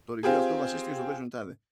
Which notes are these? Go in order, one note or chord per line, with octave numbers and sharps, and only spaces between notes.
C4 F4 G4 G#4